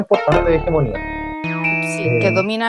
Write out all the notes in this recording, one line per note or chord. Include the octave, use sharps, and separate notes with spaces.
A4 A#4 F5
D1 F4 C5 D#5
D#4
E3 D#7
D7 E7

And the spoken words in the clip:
importante de hegemonía. Sí, que Eh, domina